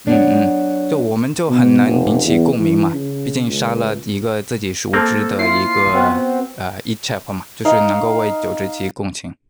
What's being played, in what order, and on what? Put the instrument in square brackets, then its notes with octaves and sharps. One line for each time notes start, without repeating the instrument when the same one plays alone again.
[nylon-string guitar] F#3 B3 D4
[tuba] B2
F1
E2
E3
C#3
C#2
[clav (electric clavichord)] A#3 C4 [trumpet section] A4
[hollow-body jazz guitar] E4 [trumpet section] F4 [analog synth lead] C7
[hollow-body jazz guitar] B3 F#4 [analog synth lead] C4
[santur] D#4 F5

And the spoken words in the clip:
嗯嗯，就我们就很难引起共鸣嘛，毕竟杀了一个自己熟知的一个呃 e chap 嘛，就是能够为九之七共情。